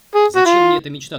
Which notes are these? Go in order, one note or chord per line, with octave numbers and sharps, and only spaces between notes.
G#4
F#4
F4